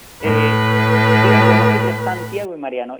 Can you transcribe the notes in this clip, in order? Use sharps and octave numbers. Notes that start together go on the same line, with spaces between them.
A2 B4